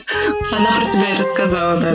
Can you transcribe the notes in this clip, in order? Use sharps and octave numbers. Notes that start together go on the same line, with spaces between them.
G#4
A#5
G4
C5